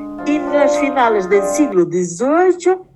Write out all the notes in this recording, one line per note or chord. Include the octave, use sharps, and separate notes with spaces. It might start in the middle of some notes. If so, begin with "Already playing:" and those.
Already playing: D3 G#3
C3 F3 C4 F4
D4
D#4
F4
D3 G#3 C4 G4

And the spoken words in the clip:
en las finales del siglo XVIII,